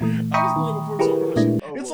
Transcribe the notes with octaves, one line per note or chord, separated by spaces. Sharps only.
A#2 E3 A3
E5 G5 A#5 B5 C#6 D#6
D#3
E4 G4 G#4 A#4 B4
A#2 G#3 A3 D4 E4